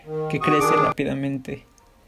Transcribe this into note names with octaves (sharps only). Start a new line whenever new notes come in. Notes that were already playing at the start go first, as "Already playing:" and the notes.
D#3
F#4 C#6 D#6
D#3 D4 G#4 D6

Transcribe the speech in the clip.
que crece rápidamente.